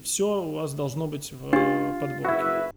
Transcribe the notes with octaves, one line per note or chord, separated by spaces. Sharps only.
D4 F4 G4
F#1 E4 F#4 B4 E5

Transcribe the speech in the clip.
Все у вас должно быть в подборке.